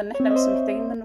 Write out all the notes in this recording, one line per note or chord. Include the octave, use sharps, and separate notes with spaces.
C#5
C4
E5
D#5
C5